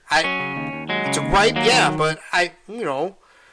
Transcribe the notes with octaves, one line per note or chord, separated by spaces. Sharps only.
F#3 C#4
C#3
D#2
D#2
F#3 G#3
C#3
D#2
D#2
F#3 A#3
D#3